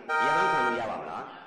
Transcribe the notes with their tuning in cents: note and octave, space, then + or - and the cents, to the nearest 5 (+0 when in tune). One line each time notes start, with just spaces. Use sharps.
A#4 -5 D#5 +5 G5 +0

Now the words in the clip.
ယဟန်ခံလို့ရပါမလား